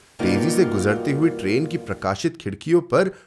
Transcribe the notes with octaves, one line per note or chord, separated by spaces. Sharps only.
G2 C3 A#3 D#4 F4 F#4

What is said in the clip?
तेज़ी से गुजरती हुई ट्रेन की प्रकाशित खिड़कियों पर